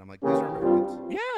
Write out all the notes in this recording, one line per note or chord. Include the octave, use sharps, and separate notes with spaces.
C#3 E3 A#3 C#4 G4
G2 G3 C4 F4